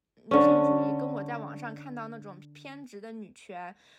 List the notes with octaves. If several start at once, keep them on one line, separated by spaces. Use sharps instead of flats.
D3 C#4